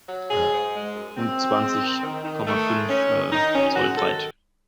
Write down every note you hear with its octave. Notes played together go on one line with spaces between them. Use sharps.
F#3
G#2 G#4
G#2
G#3
F#2
F#2 C4
F#2
G#3
D#3
D#3
D#3
D#3 A3
G#3
D#3 C#4
D#3
D#3 D#4
F#2 C#4
G#3 F#4
D#3 A4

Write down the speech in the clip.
Ja. Und 20,5 äh, Zoll breit.